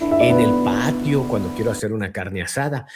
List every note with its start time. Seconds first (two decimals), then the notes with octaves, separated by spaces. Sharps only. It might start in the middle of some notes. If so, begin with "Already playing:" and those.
Already playing: D4 E4 E5
0.11 E5
0.20 D5
0.29 B3 B4